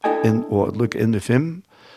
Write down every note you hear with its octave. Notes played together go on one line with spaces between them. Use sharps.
D4 E4 A4 D#5 G5 G#5